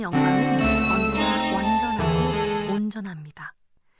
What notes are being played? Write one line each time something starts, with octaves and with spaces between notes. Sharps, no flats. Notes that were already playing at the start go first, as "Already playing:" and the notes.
D3 C4 D4 F#4
C#2 A3 E6
C4 D#4
A5
D#2 D3 E3 G#4 A4
G#3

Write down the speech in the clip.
영광은 언제나 완전하고 온전합니다.